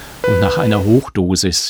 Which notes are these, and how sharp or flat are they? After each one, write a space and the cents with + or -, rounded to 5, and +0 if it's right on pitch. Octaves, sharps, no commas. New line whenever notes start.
B4 +5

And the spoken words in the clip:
und nach einer Hochdosis